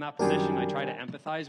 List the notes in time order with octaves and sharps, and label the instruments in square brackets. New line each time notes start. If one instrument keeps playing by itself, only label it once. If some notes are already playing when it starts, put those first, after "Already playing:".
[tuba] F#2 [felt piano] D#3 G3 D4 [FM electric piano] A#4 G5 G#5